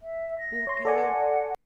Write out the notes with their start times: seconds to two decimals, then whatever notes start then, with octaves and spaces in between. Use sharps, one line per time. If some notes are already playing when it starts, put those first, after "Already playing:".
0.01 E5
0.39 A#6
0.67 C#5 C6
0.85 A4 D5 F#5 G#5